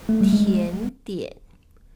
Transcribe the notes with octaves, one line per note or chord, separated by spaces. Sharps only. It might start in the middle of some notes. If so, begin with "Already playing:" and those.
A3
G3
G#3